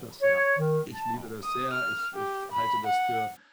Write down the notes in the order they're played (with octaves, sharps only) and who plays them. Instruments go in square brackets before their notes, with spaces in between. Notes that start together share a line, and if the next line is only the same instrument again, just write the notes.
[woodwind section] C#5
D#3
A5
[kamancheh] D#6
F6
G4
B5
F#5